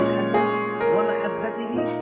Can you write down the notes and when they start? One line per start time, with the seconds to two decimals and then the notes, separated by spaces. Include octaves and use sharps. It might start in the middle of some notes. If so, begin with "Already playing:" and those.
Already playing: A#2 G#3 C#4 C#5
0.34 G#4
0.81 A#4
1.73 A#2 A#3 D#4